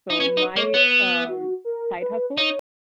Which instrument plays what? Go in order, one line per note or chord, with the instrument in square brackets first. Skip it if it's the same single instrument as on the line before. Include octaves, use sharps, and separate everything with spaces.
[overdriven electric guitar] D#4
[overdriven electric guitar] C#4 [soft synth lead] B4
[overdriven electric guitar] D#4
[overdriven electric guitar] A#3 [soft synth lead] C#5
[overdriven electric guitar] B3
[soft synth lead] F#4
A#4
B4
[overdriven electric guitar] D#4 [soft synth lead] C#5